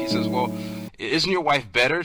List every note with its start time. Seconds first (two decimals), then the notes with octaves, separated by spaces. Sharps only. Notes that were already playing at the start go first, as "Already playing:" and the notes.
Already playing: C#4 E4
0.11 A2 F#3 A3 D#4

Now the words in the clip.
He says, "Well, isn't your wife better?